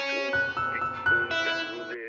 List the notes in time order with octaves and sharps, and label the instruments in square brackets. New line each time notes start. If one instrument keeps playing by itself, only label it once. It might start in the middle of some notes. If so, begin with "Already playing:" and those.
Already playing: [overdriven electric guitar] C#4
[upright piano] F#6
E6
E6
F#6
[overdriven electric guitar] E4